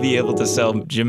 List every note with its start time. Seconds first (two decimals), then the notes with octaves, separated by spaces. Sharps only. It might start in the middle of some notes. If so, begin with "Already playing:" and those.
Already playing: G#2 F#4 A4
0.12 F3
0.22 G#4
0.33 G#2 D4 F#4
0.53 B3